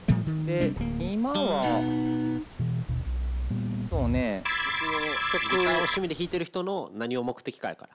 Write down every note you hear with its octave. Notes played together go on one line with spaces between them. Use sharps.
A2 F3 G3 A3
D#3
C3 G3 G#3 D4
D1 A#3
G3
B2 B3 D#4
B2 E3
D#1 G#1 D#2 B2
B1
A#2 G3 A#3 B3
B1 E2 A2 C#3
B5 C6 D6 E6 G#6 A6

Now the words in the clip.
で今はそうね。曲を曲ギターを趣味で弾いてる人の何を目的かやから。